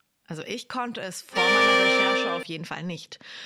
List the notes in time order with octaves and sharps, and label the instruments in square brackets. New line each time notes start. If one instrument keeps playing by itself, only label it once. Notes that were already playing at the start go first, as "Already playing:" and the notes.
[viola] C4 D5 [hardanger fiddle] A#4 D6